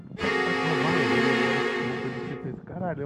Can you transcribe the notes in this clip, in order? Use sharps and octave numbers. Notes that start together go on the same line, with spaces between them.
A#3 C4 F#4 G#4 A4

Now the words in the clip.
O cara tá com uma baleia, ele é um super, e você pensa, caralho, é